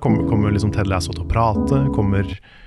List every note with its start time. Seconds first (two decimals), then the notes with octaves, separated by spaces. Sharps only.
0.08 E1 E2 C#3 E3 B3
1.55 C#2 C#3 G#3 B3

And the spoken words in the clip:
Kommer, kommer liksom Ted Lasso til å prate? Kommer,